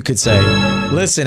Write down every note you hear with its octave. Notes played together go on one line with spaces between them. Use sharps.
G1 A#2 C#4 A4 E6 G#6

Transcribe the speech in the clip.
could say. Listen,